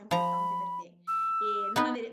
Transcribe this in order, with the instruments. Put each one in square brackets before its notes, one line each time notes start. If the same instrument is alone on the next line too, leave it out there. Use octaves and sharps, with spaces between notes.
[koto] F3 A#5 [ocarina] B5
[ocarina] E6
[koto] B3 D#4 B4